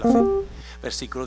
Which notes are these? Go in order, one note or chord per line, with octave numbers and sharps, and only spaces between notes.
A#3
C4
A#3
G4